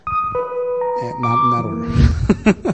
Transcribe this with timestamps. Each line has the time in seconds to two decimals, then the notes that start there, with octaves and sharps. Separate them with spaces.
0.07 D#6
0.35 B4
0.81 A#5
1.23 D6
1.58 E3
1.73 A#3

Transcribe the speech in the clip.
And not in that order.